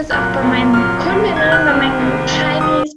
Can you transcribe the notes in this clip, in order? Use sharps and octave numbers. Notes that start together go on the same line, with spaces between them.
C2 A#2 F#3 A#3 F#6
C2 A#2 F#3 A#3
C2 A#2 F#3 A#3 F6
C2 A#2 F#3 A#3
C2 C3 D#3 G#6
F#6
C2 C3 D#3 F6
C2 C3 D#3
C2 C3 D#3
C3 F3 D#6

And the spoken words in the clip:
es auch bei meinen Kundinnen, bei meinen Shinies,